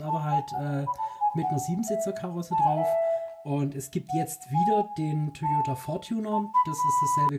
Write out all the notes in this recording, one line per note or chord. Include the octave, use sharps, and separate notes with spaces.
A5
G#5
F#5
D5
C#5
B5
A5
G#5
F#5
E5
A5
G#5
F#5
E5
F#5
G#5
A5
A5
B5
B5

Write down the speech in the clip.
aber halt äh, mit einer Siebensitzer-Karosse drauf. Und es gibt jetzt wieder den Toyota Fortuner, das ist dasselbe